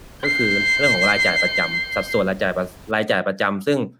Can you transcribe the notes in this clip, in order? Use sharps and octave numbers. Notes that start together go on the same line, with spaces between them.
G6 C7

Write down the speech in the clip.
ก็คือเรื่องของรายจ่ายประจำสัดส่วนรายจ่ายรายจ่ายประจำซึ่ง